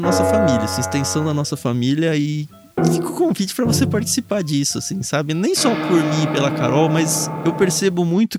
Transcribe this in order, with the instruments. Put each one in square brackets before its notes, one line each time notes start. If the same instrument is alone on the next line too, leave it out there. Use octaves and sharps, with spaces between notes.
[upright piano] F#2 [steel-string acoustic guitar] B4 D#5 E5
[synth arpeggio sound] E3 B3 F4 F#4
G2 D3 F3
[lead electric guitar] C#2 D#3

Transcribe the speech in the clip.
nossa família, assim, extensão da nossa família, e fica o convite para você participar disso, assim, sabe? Nem só por mim e pela Carol, mas eu percebo muito